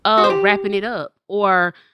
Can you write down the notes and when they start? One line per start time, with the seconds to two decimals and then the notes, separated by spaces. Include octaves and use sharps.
0.18 F#4
0.24 C5
0.30 G4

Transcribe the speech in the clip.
Uh, wrapping it up or